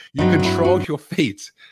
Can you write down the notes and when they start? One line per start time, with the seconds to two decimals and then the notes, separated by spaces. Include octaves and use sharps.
0.19 G2 F#3 C4 D#4
0.39 D#4
0.45 E4
0.65 F#4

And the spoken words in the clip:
You control your feet.